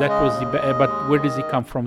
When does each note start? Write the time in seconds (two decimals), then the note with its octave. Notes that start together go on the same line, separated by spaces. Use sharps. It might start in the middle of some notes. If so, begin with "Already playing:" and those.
Already playing: C#3 G#3
0.09 D#5
0.24 D#2
0.55 D#2
0.87 G#3
1.17 D#3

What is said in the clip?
that was the. Uh, but where does it come from?